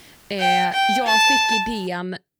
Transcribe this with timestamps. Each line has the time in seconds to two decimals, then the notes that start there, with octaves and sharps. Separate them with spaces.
0.39 G5
0.72 G5
1.06 A5